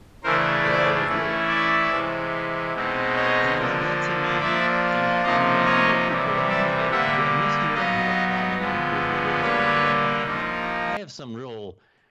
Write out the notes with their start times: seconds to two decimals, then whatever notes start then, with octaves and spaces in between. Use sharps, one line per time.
0.24 C#3 E3 A3 D4 A#4 C5
0.65 C5 D5
1.07 E3 A3 C#4 E4
1.49 D5 E5
1.91 C3 E3 G#3
2.73 B2 G#3 C4 D#4
3.16 C#5 D#5
3.58 D3 F3 A#3 D4
4.40 F3 A#3 D4 D5 E5
5.24 C3 F3 A#3 D#4 D#5 F5
5.66 C#5 D#5
6.08 C3 E3 G3
6.49 D5 E5
6.91 D3 G3 A#3 E5 F#5
7.74 F#3 B3 D#4 D#5 F5
8.58 D3 F3 G#3 B3
9.41 D3 G3 A#3 B4 C#5
10.24 F3 A#3 D#4